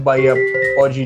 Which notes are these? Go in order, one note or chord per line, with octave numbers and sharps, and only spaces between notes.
G4 C7
G4 B6
C5 B6
A#6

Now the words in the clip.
Bahia pode